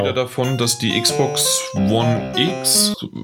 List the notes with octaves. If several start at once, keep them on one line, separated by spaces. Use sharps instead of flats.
F5
G#5
F4
D3
C5
C2
D#3
C2
F#4
C3
G#3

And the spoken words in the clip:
wir wieder davon, dass die Xbox One X